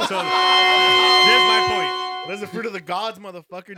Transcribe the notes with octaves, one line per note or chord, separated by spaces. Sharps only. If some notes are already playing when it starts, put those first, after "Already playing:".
F#4 C6